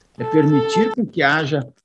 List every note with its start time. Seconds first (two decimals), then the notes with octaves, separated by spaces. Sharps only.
0.20 A4
0.50 A4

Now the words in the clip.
É permitir com que haja